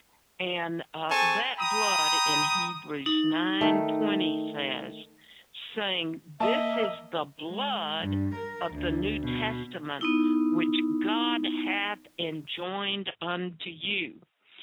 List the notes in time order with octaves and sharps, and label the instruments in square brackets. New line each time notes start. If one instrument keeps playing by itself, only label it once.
[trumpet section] C4 G#4 A4 G#5 A5 C#6
G5 A#5 B5 D#6
[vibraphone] D#4
[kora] D#3 A3
[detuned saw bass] A#3 [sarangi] D#5 [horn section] E5 [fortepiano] A5
[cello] G#3
G2
A#4
D2
B2
[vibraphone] B3 D#4 E4